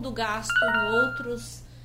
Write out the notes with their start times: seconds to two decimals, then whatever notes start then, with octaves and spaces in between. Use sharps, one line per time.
0.50 F6
0.56 F#6
0.62 E5
0.68 A#5
0.74 F6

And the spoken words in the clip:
do gasto em outros